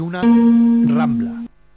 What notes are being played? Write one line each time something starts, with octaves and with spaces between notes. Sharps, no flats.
A#3